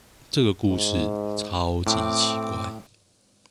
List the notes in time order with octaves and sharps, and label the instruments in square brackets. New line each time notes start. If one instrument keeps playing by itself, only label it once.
[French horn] G#2
[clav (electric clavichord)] A2 [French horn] A3 [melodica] C4 D6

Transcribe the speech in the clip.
这个故事超级奇怪。